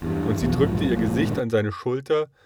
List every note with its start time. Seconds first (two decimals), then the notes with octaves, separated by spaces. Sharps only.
0.02 E2 G2
0.42 A#1 E2 B2 F3
0.61 B1 G#2 F3 F#3
0.95 D1 C#2 A#2
1.23 D1 G2 D#3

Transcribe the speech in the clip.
und sie drückte ihr Gesicht an seine Schulter